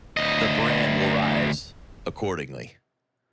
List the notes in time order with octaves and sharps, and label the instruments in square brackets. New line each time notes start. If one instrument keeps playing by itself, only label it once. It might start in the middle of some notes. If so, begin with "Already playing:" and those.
[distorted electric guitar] D2 D#5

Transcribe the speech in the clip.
the brand will rise accordingly.